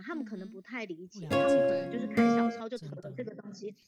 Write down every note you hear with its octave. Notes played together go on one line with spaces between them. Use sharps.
C#4 F4 C#5
A#3